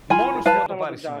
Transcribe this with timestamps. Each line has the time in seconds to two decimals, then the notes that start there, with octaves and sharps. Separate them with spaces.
0.10 F4 G#5 B5
0.46 B4 F5 A5